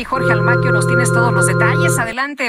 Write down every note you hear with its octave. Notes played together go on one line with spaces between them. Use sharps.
B2 E3 F4 G#4 C5 F6